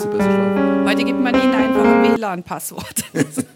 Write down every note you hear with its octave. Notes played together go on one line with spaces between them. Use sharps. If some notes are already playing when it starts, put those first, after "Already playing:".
Already playing: G#3
G3
C#4
C4
C4
G#3
A#3